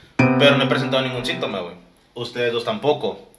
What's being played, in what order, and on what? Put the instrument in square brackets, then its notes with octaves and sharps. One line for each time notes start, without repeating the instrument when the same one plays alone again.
[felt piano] C3 B3 C4 D7 D#7